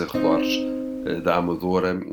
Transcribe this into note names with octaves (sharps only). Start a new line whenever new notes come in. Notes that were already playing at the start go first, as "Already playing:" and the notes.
C4 D#4